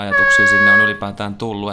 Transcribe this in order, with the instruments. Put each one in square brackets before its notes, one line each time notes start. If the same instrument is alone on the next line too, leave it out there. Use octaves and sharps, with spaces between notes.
[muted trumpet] C#5